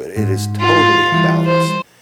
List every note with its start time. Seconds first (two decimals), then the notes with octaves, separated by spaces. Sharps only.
0.16 G#2
0.60 F4
1.12 E3 G3
1.46 C5